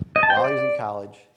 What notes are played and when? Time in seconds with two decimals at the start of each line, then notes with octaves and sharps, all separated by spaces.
0.16 D#5
0.23 A5
0.30 G5
0.37 C5
0.44 D5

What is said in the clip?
while he was in college,